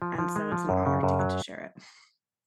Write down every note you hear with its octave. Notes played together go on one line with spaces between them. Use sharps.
F3
F3
G#3
F3
F#2
C#3
F#2
F#3